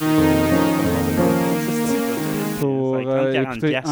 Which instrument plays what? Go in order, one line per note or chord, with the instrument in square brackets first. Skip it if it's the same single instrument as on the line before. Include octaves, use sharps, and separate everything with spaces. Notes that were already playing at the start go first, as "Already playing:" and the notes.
Already playing: [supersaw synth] D#3 D#4
[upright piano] F2
F3 C#4 A#4
[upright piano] F2 [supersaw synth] A#3
[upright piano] F3 C#4 A#4
D#3
C#4 A#4
[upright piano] D#3 [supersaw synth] G#3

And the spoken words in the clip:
Fait qu'au Canada, ça va être un genre de 30$. Ça, c'est ça, je te l'ai dit, pour ça euh, 30-40 écouter piastres.